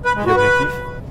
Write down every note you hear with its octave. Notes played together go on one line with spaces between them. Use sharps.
B4
G#3
F#4
B4